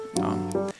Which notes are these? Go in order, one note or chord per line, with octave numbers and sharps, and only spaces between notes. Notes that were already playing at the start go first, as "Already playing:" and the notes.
Already playing: A4
G2 F#3
G3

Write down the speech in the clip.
Um,